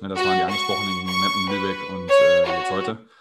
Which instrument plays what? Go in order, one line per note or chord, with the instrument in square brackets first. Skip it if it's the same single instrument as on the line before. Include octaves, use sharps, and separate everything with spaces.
[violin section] F#4
C#6
C#6
B4
C#5
F#4